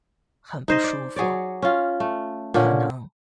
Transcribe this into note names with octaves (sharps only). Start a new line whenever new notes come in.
D#4 C5 D#5
D5
F#3 G#4 C#5 D5
C#4 F4
A3
A#2 D3 C#4